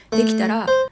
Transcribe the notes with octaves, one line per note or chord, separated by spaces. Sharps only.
A3
C5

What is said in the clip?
できたら